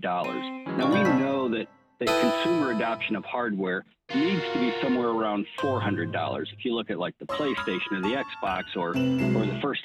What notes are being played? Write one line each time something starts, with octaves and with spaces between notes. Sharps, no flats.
C4 D#7
E3 F#3 G#3 C#4
B2 D4 D#5 F5 G5 C#6
C2 G#2 D5 B5 G6
C#3 C4 A5 E6 B6
E4 A4 B4 G5 D#6
F4 F#4 A#4
G#2 B2 C5
C#5 C6 C#6 D#6 E6 A#6
B5 D#6 F6 G#6
A5 C#6
F#6 F7
F1 C3 C4 B4 E7 F#7
C2 F#3 G#3 C7 E7